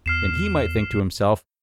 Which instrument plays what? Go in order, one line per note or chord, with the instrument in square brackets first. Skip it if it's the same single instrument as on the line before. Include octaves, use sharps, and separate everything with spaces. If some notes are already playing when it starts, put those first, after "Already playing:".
[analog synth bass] E2 [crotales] F6 C7 E7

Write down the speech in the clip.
then he might think to himself,